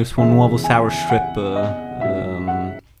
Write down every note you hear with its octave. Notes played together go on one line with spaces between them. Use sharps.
E2 C#3 E3 G#3 E5
G#5
F#5
D#5
G#2 F#3 C#4 E5
F#5